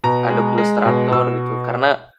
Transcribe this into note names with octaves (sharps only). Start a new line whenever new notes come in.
B2 A#5
G#3
G#3
B2
B2 E6